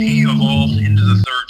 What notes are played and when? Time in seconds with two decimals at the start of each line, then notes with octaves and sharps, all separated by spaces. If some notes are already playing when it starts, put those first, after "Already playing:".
Already playing: A3
0.08 D3
0.24 G#3
0.39 G#3
0.56 F#2
0.71 G#2
0.87 G#2
1.02 F#3